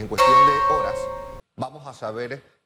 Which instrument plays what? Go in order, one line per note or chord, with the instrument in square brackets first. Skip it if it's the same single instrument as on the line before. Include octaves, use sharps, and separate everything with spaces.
[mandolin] C5 C#5 A#5 C#6